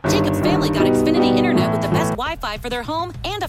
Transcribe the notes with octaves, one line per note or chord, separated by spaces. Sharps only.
G1 G2 D#3 G3
G1 G2 D#3 G3
B2 G3 B3 D#4 G4
B2 G3 B3 D#4 G4
A2 E3 A3
A2 E3 A3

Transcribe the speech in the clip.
Jacob's family got Xfinity Internet with the best Wi Fi for their home and a